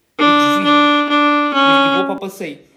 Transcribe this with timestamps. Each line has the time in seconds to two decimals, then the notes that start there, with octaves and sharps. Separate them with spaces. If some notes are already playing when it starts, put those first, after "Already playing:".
0.19 D4
0.64 D4
1.09 D4
1.54 C#4